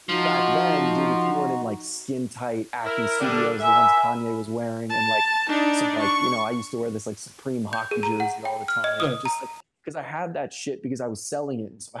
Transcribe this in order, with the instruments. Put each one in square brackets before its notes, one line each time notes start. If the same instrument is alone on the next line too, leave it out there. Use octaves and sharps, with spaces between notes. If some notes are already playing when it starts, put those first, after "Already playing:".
[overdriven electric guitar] F3 [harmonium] D#4 F#4
[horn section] E4 A#4
D3 G3 D4
[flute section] A#4 G#5 B5 [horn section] E5
[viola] A5
D4 D#4
C#6
[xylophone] G6
G#4
A#5
F#5
G5
F6
D#5
D#6
A#5